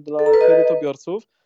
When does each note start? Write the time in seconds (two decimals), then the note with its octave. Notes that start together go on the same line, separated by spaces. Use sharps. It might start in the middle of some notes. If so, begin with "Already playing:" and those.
0.19 A4
0.26 A#5
0.33 B4
0.41 D#5